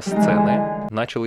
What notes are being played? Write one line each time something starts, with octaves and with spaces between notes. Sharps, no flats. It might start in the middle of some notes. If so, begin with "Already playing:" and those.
G3
D#4
G#3
E3
D3